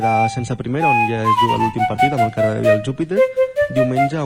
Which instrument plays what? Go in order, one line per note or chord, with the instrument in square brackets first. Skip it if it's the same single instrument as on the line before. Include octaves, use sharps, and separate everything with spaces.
[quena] G5
G#5
C6
B5
A#5
A5
F#5
F#5
F5
E5
D#5
C5
C5
D5
D#5
F5